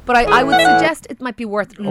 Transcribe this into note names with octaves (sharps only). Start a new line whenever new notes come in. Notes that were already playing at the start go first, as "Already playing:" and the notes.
A2 E3 G#4
F#5
E5
F#5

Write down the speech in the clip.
But I, I would suggest it might be worth okay.